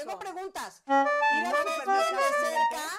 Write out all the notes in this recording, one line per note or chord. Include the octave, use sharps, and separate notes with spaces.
C#4
D5
A5
D5
D#6
G4
E5
C#5
D5
A#5